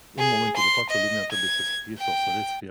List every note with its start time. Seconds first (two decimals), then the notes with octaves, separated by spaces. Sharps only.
0.18 G#4
0.56 C6
0.89 D#5
1.31 G#6
1.98 G5